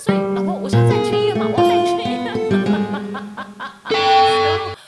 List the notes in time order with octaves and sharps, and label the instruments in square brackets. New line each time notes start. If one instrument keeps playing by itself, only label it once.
[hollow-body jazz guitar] G3
[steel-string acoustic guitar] A#2
G#4
G#4
A3
F4
B3
A4
G3
G#3
[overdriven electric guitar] A4 G5